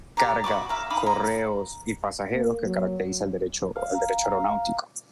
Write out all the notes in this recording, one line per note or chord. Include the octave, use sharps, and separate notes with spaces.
G4 D5 A#5
F#4 B5 C#6 D6
E5 F5 A#5
D#4 F5 B5 D6
A#5
A#3
F#3
F5
A#5
F5